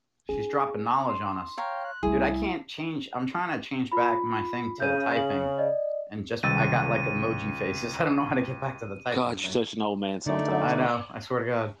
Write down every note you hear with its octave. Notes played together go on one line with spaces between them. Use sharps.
C#4 D#4 G#4
C6
C#5 F5 G5 A#5
F#6
C2 A3 E4 G#4
F4 B5
C#3 G6 D#7
F#7
D5 D#5
C#2 C3 D#3 G3 A6 D#7
D3 A3 D#4 D5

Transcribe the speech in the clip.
She's dropping knowledge on us. Dude, I can't change. I'm trying to change back my thing to typing, and just I got like emoji faces. I don't know how to get back to the typing. God, you're such an old man sometimes. I know. I swear to God.